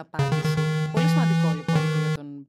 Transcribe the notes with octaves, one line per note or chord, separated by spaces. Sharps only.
C#3
D#3
D#3
D#3
E3
E3
D#3